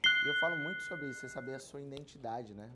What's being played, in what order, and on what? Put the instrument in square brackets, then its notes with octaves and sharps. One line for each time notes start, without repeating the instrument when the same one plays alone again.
[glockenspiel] F#6 C7 [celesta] G7